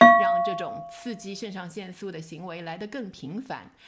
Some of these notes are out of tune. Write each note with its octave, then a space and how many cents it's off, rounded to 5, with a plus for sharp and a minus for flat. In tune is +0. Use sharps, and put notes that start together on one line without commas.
F5 -30 C#6 +5